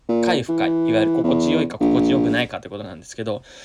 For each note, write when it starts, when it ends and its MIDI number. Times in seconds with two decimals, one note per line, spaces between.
0.09 0.35 46
0.48 1.20 52
1.23 1.64 40
1.80 2.39 34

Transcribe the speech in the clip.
快不快。いわゆる心地よいか心地よくないかってことなんですけど、